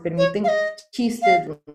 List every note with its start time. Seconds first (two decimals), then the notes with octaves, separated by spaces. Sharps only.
0.18 C#5
0.44 F5
0.48 D#5
1.22 F5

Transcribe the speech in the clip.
permiten chistes, donde